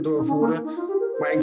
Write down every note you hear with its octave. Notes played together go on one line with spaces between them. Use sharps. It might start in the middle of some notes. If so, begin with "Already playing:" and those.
D#4
C#4
A#3
D#4
F4
G4
A#4
C5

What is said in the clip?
doorvoeren. Maar ik